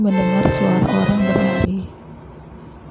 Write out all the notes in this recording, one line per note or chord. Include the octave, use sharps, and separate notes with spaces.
C3 D#3 G3 D#4 A4 C5
A2 F#3 C4 B4 D#5
C5 E5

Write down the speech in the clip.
mendengar suara orang berlari.